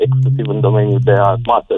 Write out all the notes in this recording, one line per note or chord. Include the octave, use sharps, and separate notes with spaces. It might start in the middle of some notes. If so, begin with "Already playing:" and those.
C3
C#3
B2
B2
B2
A#2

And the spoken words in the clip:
exclusiv în domeniul de armată,